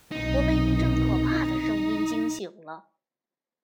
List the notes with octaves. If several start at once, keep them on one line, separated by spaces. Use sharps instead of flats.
B1 C3 D#3 D#4